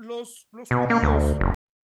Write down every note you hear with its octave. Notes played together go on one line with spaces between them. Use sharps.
B2
A#3
D2
F#1